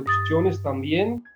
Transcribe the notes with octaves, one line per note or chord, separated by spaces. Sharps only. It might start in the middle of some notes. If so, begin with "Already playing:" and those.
G2 D#6 A6